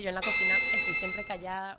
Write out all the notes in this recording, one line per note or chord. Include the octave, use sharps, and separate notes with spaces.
E6 C7